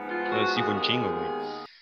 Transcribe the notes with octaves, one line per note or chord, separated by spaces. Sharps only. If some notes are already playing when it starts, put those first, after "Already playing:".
Already playing: G#2 F3 B3
F4
F#4
D#2 D#3 G#3 B3 G#4
G#4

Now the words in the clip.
Entonces sí fue un chingo, güey.